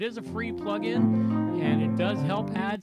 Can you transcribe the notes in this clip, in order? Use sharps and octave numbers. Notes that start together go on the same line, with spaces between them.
C3
F2
F3
D#4
F3
A2
C4
D#4
F3
A2
C4
C4
D3
G2
A3